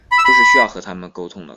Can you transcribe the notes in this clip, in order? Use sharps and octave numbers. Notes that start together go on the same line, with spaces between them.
B5
E6
B5